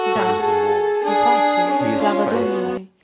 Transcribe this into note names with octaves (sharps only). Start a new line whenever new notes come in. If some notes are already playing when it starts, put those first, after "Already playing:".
Already playing: F#4 A4
G#4 A4
D4 G#4
C#4 D4
F4
B3 F#4